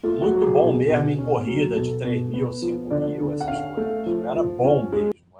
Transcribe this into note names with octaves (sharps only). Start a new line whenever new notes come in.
A3 F4
F#4
F#3
G#4
B2
B2
C#4
F#3
B2 A4
B2
B3
F3
D3 D5
D3
F#5
C#4 F5
A3
F3
F3
C#4
G#3